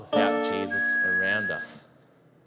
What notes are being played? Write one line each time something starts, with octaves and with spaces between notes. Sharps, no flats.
A#3 D4 A4
G#6